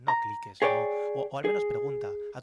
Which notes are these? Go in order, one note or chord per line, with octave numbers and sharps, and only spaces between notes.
A#5
G#4 C#5 D5 F#5 G5
G#4